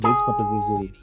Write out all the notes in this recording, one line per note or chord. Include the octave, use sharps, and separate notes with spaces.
G#4